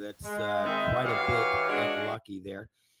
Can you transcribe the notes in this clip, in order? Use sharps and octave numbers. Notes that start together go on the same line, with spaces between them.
G#3
D#3 G#3 C4 D#4 E4 E5
E3 F#4 G4 C#5 E5 F5
G#3 D4 F#4